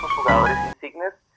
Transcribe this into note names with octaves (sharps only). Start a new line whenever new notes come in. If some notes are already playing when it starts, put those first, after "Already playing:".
Already playing: C#6 D6
C#6
D2 C#3 F#3 B3 D4 B5
G#5